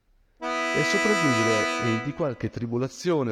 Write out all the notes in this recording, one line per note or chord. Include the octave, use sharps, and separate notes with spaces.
B3 E4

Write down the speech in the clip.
e al sopraggiungere di qualche tribolazione